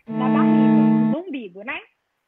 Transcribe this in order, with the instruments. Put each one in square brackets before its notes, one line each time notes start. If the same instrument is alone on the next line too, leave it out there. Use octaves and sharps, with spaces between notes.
[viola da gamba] D#3 A3